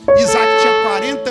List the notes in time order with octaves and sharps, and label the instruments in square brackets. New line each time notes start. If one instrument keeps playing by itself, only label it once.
[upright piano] C#5
[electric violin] A4